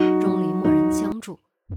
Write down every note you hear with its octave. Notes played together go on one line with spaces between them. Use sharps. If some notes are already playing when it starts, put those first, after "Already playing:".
Already playing: F#3 D#4 F#4
F#3
F#3 D#4